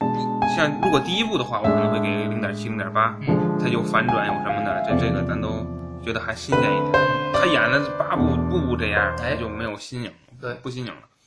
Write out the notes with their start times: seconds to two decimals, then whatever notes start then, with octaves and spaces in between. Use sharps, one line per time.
0.01 B2 G#3 D4 A5
0.42 G#5
0.83 G#5
1.64 A2 G#3 D4 E5
3.27 D3 F3 G#3 D4
4.09 G#5
4.29 G#5
4.49 F5
4.70 E5
4.90 E2 C3 F3 A3 C4 D5
6.52 D3 A3 C4 B4
6.94 C5
7.34 D5
8.16 E2 B2 A3 D4
8.97 C5